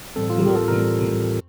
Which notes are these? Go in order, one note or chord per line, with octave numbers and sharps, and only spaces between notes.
A2 E3 G3 C4 A4
F4
G4
A#4
A4
A2 E3 G3 C4 A#4